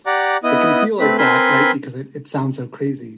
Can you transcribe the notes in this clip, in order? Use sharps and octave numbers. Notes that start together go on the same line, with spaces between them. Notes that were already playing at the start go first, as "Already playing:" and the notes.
G4 D5 F#5 A#5
B3 E4 D#5 D#6
A3 C4 B4 B5
C4 A#4 B4 G#5 B5 C6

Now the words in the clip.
it can feel like that, right? Because it, it sounds so crazy.